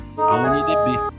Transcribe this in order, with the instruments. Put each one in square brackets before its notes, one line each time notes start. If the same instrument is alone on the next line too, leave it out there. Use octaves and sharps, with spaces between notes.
[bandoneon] D#4 [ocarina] A4
[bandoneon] F#4
[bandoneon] G#4 [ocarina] E5
[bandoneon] G#4
[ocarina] D#5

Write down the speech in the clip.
a UniDB.